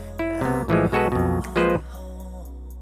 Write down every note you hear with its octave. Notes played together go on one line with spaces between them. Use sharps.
E4
C3 B3
A2 E3 F3 G#3
B2 G#3 F#4 A4 B4
F2 B2
F3 G#3 A#3 F4 B4 C5